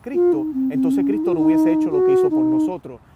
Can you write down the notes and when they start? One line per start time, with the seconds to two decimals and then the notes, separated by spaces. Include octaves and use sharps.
0.14 F4
0.33 D#4
0.54 C4
0.73 C4
0.93 C#4
1.12 D#4
1.24 F4
1.38 D#4
1.91 F#4
2.31 D#4